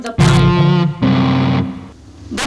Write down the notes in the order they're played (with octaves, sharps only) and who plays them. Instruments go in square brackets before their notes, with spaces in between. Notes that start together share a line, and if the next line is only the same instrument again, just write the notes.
[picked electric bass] A1 C#3 E3 [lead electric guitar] F3
[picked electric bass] D3
[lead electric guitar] F#2 C3 [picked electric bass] F#3 G3 C4